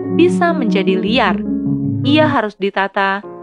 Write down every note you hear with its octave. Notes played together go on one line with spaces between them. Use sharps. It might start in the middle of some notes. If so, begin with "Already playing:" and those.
Already playing: A2 C#4 F#4
F#3
F#3
D#4
F#3
A3
C#2
G#3
C#4
C#3
A2
B3